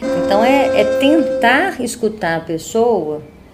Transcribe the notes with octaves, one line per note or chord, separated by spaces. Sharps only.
A#3 C#4 F4 C5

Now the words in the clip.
Então é, é tentar escutar a pessoa,